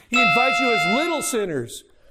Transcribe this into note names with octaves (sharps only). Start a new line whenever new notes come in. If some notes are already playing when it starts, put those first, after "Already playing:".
F5 E6 E7